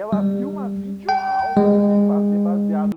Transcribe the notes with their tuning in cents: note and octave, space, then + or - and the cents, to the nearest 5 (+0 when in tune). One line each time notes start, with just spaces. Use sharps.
G3 +20
G5 -30
G#3 -30